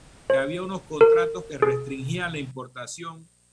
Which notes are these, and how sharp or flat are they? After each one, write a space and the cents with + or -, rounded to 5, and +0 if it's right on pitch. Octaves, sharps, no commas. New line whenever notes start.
C5 +45
A#4 -35
G#4 +20